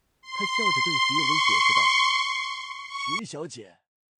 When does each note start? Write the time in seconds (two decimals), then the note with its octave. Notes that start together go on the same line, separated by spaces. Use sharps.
0.22 C6
1.11 C#6
2.87 C#6